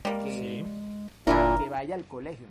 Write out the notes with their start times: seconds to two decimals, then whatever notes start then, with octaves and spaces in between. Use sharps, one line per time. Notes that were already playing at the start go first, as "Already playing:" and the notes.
0.05 G3 G#3 A#3
1.27 G1 A#2 C#3 F3 D4 E4 A#4